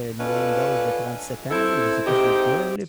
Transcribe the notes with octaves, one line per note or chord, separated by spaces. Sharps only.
C#4 D4 F4 A4 B4 D#5
C4 E4 A4
G#2 C4 D#4 G4